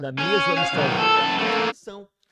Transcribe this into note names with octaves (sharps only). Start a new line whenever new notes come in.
C#4
F5
B1 D#3
A4
F#2 A5
A3 A#3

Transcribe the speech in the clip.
da, da mesma missão. Debaixo da mesma missão,